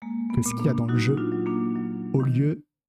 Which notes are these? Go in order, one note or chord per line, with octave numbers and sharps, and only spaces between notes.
G#3 A#3
B3
A#2
A#3 D4
F#3 D#4 F#4
D#4
D4 F4
F#3
A#3 D4
F#3
D#3